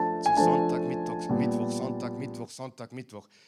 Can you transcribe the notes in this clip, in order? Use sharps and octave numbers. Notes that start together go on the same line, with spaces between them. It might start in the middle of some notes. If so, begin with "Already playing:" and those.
Already playing: F3 A3 D4 A5
G#5
F3 A3 D4 A5
A#2 G3 B3